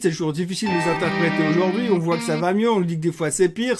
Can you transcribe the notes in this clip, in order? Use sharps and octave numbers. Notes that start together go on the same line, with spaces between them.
E3 D#4 G4 A5
G3
A#3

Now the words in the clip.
C'est toujours difficile de les interpréter aujourd'hui. On voit que ça va mieux, on dit que des fois c'est pire.